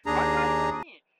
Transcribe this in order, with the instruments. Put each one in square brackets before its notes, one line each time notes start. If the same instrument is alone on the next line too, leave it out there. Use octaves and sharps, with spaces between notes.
[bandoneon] D#2 D4 G#4 A#5